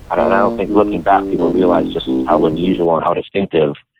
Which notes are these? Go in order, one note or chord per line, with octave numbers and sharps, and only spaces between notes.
A#2
G#2
G2
F2
F1
C2
D#2
A#1